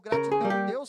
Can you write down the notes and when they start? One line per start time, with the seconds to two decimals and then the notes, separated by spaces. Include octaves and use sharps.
0.12 C#3 A#4
0.31 G#4
0.41 G3 A#3
0.50 G4